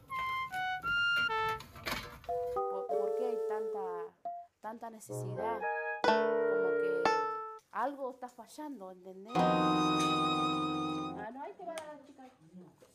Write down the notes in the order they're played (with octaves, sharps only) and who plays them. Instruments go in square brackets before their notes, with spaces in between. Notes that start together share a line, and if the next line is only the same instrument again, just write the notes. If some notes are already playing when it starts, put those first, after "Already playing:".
[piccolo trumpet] C6
F#5
F6
A4
[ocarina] B4 [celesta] F5
[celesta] G4 G5 D#6
[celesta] G#4 D5 F5 [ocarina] A4
[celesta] F5
[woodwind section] G#2 B2
F2 C5
A#4 D#5 G#5
[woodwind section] D3 A#4 [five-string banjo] A3 B4
[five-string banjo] A4
[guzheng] F2 D#4 [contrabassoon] D#3 [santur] B3 C4 F#4 [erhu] D#6